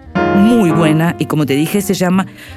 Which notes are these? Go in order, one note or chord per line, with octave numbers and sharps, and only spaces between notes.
F#2 D#3 G#3 F4
G#2 E3 G#3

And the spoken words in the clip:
muy buena y como te dije se llama